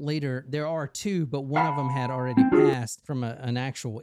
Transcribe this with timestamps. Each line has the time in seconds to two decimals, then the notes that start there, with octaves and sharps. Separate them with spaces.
1.56 F5 F#5 A5 B5
2.37 C4
2.52 D4 F4 F#4 G#4 A4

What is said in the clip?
leader, there are two, but one of them had already passed from a, an actual